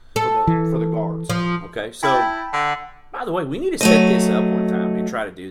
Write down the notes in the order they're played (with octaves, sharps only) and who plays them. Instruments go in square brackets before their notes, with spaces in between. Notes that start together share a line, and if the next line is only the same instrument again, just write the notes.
[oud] A4
[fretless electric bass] E3
[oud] F3
[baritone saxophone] E4 [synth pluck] G5 A5 B5
[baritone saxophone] D3
[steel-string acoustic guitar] F#3 A3 D#5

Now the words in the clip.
for the for the guards. Okay. So, by the way, we need to set this up one time and try to do